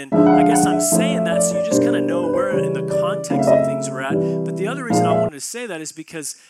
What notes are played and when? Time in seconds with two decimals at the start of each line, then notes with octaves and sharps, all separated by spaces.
0.12 D3 F3 G#3 E5
0.26 F#5
0.32 F5
0.52 F#5
0.72 E5
0.92 F3 A3 C#4 E5
1.12 E5
1.32 D5
1.51 D5
1.71 B2 G3 A#3 D4 C5
2.11 C5
2.23 B4
2.33 C5
2.50 C#3 E3 G3 C#5
2.90 D5
3.30 C#3 F#3 A3 C4 F5
3.39 E5
3.47 D#5
3.55 E5
4.10 C3 E3 G3
4.90 A#2 F3 G#3 F5
5.10 E5